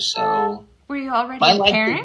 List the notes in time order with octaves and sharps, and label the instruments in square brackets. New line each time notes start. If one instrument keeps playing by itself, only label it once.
[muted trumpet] A4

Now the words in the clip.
So, were you already my life parent?